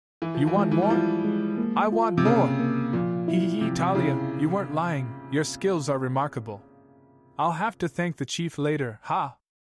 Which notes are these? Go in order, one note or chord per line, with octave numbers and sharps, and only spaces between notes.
E3 E4
F3
E3
F3 G#3
E3
G3
F3 E4
G#3
A#3
F4
C3
C#3 A#3
A#3
A#2 F3
E4
C3 F3
C3
C#3 E4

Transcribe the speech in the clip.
You want more? I want more. Hee hee, Talia, you weren't lying, your skills are remarkable. I'll have to thank the chief later, ha!